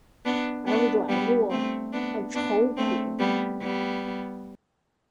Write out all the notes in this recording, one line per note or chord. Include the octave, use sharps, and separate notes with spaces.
B3 D4
B3 D4
G3 B3
A3 C4
B3 D4
B3 D4
A3 C4
G3 B3
G3 B3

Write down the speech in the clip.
而软弱。而愁苦，